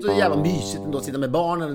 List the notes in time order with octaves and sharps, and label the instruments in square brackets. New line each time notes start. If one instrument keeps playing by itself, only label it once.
[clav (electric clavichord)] G2